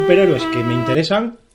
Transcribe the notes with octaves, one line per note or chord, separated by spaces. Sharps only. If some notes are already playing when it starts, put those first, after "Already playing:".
Already playing: G4
E4